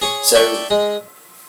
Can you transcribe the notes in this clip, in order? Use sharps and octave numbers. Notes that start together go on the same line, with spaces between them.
G#4 C#5 C#6
D5 E5 G5 A5 C#6
G#3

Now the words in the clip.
So